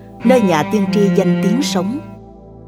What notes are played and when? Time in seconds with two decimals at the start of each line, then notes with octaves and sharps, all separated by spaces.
0.21 G3
0.90 F3
1.59 G3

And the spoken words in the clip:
nơi nhà tiên tri danh tiếng sống.